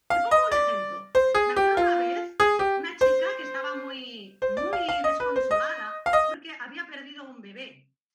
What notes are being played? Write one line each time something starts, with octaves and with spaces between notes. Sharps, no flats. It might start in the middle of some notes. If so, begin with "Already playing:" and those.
F5
D#5
D5
C5
G#4
G4
F4
G#4
G4
C5
C5
D5
F5
F5
D#5
B4
C5
D#5
F5
D#5